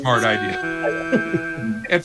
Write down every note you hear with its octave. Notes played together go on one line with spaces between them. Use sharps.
F#4 G6
E3